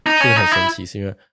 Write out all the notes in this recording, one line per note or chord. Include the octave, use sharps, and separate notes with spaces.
D#4
C#4
D#4
E4